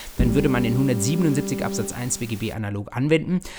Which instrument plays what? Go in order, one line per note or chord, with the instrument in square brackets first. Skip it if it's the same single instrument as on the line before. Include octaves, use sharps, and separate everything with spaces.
[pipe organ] G3 [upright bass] C#4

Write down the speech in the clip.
dann würde man den 177 Absatz 1 BGB analog anwenden.